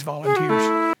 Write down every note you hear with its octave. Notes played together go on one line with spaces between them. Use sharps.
G#4
F#4
A3 E4